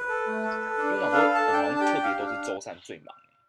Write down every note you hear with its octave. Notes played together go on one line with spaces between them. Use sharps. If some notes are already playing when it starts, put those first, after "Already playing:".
Already playing: B4
A4
A3
A4
A4
D4
D4
A4 F5
A4
A5
D4
G5
A5
D4
A5
G4 G5
G4
F5
D4
F5
D4